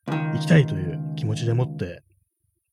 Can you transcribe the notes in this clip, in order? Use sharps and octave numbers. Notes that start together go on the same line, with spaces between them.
C#2 D#3